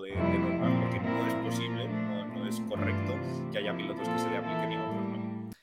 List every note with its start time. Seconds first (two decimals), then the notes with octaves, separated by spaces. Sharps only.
0.14 F2 C3 G3 A#3 E4
0.58 A#2 F3 C4
1.00 A#2 F3 C4 E4 A#4
1.42 A#2 F3 A#3 F4
1.85 F3 A3 D4
2.28 A#2 A3 C4
2.70 G2 E3 A3 D4 F4
3.14 C3 E3 A3
3.56 C3 F3 A#3 E4
3.99 A#2 F3 C4 F4 A4
4.42 E3 A#3 E4 A4
4.85 A2 G3 A#3